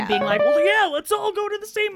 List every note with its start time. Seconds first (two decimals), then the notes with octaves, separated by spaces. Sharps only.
0.12 F#5
0.21 C#5
0.30 D#5
0.39 D5